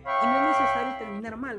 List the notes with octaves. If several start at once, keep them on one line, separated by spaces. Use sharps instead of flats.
C#5 E5 F5 G5 B5 C#6